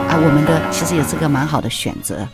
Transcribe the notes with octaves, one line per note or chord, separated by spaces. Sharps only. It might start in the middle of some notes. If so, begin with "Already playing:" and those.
Already playing: F#2 A#2 C#4
F#2
F#2
F#2 D4
F#2
F#2
D#2
D#2